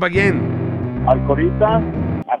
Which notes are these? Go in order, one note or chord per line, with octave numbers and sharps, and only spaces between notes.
G2 B2 E3 G3
B2
C2
D#2 E3
F2 G#2 B2 D#3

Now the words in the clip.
¿para quién? Al Corita, a